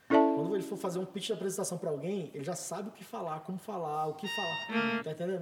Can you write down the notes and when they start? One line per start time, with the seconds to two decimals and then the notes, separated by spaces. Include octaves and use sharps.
0.10 C#4 E4 A4 D5 E5 A5
4.25 A#5
4.69 A3 A#3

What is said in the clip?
Quando ele for fazer um pitch de apresentação para alguém, ele já sabe o que falar, como falar, o que falar. Ah, tá entendendo?